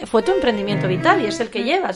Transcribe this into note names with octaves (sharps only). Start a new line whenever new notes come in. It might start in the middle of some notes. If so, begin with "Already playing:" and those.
A#4 C5
C3 D#3
E4